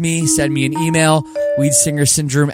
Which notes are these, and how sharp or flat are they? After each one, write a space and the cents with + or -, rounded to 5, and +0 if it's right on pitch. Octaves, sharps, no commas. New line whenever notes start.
D#4 +25
A#5 -5
D5 -10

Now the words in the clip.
me. Send me an email, leadsingersyndrome